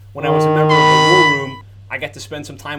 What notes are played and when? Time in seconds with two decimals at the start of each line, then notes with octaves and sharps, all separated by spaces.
0.18 D#3
0.70 B5